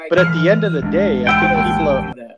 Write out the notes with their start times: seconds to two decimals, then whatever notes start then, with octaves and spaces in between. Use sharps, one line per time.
0.18 E3 F6
0.82 A1 G#3 D4
1.27 F#5 G5 E6 D7
1.55 D#2